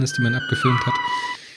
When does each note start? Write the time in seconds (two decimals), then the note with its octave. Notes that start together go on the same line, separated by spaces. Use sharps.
0.11 G6
0.40 F#6
0.69 B5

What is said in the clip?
ist, die man abgefilmt hat.